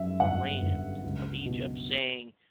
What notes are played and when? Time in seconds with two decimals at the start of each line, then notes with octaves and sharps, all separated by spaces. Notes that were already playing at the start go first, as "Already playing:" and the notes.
Already playing: F#2 E5
0.20 G1 F#5
0.62 G1
1.03 C#2
1.46 B2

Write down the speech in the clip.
the land of Egypt, saying,